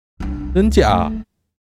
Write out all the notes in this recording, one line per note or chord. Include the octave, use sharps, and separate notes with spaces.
C2 D4
C#2
A3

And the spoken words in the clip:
真假？